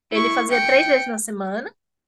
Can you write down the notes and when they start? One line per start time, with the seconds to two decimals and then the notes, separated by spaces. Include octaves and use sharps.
0.12 E4 C#6
0.50 G5 C#7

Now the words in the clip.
Ele fazia três vezes na semana.